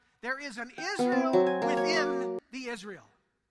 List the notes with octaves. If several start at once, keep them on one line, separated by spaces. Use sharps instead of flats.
G5
B3
C4
F#3
G#5
A#3
C#5
D6